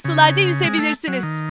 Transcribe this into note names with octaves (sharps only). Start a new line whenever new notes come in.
C#3
G#3
A3
F#3
D#3